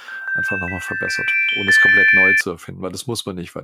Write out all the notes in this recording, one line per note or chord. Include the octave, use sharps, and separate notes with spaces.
G6
G6
E7
B6
A6
D7
D7
G7
A6
D7
D7